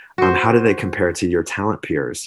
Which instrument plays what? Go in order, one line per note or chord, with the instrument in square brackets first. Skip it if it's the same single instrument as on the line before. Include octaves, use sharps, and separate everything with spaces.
[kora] F#4 C5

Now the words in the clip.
Um, how do they compare to your talent peers?